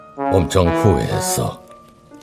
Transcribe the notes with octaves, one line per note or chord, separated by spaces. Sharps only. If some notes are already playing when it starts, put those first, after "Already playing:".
C#3
E3
F#3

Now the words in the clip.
엄청 후회했어.